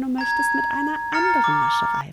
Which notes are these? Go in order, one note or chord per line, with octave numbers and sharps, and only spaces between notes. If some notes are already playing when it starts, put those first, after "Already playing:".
A#5 G#6
A#5 F6 A6 C#7
D6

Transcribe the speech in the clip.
du möchtest, mit einer anderen Nascherei